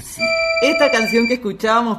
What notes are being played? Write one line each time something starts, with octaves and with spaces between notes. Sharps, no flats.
E5 D7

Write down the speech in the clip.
sí. Esta canción que escuchábamos